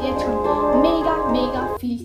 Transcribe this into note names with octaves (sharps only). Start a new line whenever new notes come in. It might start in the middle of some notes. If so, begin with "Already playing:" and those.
Already playing: D4 G#4 C5
G#3
D4 G#4 C5
D#4
G#4 C5
D#4
G#4 C5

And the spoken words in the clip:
jetzt schon mega, mega viel